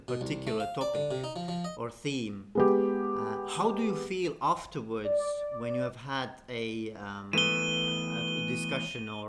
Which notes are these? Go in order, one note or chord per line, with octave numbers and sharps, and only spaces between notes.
B2
C2
A3
F5
D5
D3
C3
D#4
F3
F3
D#5
G#3 B3 G4
D5
E3 A3 B3 D#7 G7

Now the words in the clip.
particular topic or theme, uh, how do you feel afterwards when you have had a, um, a discussion or,